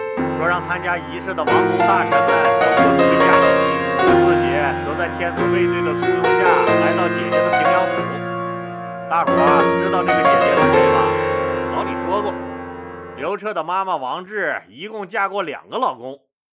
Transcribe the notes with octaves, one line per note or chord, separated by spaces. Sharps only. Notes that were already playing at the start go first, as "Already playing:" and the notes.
Already playing: A4 C5
F2 D#3
A2 F3 F#4 A#4
F5 A5
C#5 F5
A#4 C#5
C#5 F5
D#5 F#5
F#5
F2 C#3 F3 C#5 F5
C5 D#5
D#5
A#4 C#5
C#5
C5 D#5
F#4
F2 D#3 F4
A#2 F3
F#4
F#4 A#4
A4 C5
A2 F3 C5 D#5
C5 D#5
F#5
C#5 F5
A#2 F3
F#2 F3 C#5
D#5
A#4 C#5
A#4 C#5
D#5 F#5
C#5 F5
C5 D#5
F2 D#3 A#4 C#5
A4 C5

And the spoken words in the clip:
说让参加仪式的王公大臣们都各自回家，自己则在天子卫队的簇拥下来到姐姐的平阳府。大伙知道这个姐姐是谁吧？老李说过，刘彻的妈妈王志一共嫁过两个老公，